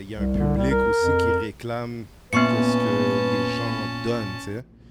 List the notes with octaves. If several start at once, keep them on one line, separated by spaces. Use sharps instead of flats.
C2
D3
G3
A#4
F2
A#2 B3 C#4 B4 A5 C#6 C#7